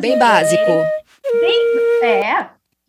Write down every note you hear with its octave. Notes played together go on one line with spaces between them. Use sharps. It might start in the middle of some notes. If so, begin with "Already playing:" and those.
D#5
D#5
C#5
A#4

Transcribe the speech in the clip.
Bem básico. Bem, é,